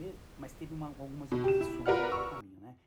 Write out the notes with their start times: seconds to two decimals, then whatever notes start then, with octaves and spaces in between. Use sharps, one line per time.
1.32 B2
1.44 G4 E7
1.61 E4
1.86 F4 A#4 B4 D5 F#5 F6
2.12 C#6 E6